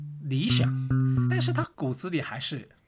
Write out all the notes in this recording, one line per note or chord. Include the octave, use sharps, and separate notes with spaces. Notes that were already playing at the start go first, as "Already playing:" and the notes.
Already playing: D3
B2
C3
C3
B2